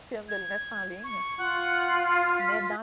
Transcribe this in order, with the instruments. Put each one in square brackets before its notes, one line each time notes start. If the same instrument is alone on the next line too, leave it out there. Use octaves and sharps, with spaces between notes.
[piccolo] G#6
C#6
[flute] F4 [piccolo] F#5
[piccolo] F5
B6